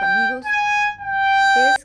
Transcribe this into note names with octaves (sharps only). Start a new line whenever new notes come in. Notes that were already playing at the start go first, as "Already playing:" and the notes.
Already playing: G5
G#5
G5